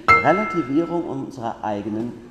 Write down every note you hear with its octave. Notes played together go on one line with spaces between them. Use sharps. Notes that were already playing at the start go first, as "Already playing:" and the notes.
E6 C7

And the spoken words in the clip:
Relativierung unserer eigenen